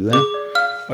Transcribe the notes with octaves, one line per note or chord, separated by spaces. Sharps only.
G#4 D6
D5
F5 F6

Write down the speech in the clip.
Ja. Ja.